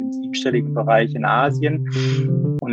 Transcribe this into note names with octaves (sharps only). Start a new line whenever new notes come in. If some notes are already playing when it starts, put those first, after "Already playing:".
Already playing: C4
D3
C3
C3
D3
F3
D3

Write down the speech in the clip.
im siebenstelligen Bereich in Asien. Und